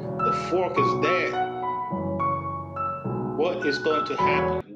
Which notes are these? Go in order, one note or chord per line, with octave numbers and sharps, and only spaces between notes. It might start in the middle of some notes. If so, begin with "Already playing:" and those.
Already playing: E1 E2 C#3 F#3
E6
B1 B2 F#3 C#6
E6
F#5
B5
F#1 F#2 E3
C#6
E6
B1 B2 G#3
F#6
E6
E1 E2 B2 F#3 B5
C#5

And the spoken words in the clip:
The fork is there. What is going to happen?